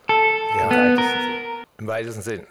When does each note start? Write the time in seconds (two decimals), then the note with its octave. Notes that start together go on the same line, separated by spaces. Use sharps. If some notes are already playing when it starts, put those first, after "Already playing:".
0.09 A4
0.71 B3
0.98 A#4